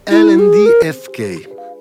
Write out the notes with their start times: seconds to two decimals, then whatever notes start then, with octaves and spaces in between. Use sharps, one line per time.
0.11 E4
0.39 G#4
0.66 A#4